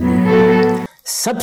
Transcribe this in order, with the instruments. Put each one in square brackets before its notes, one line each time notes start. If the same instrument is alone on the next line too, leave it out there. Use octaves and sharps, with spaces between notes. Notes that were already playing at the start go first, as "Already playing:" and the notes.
Already playing: [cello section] A2 F#3 B3
F#4 A4